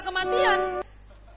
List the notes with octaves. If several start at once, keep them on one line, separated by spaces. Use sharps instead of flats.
F#4 D5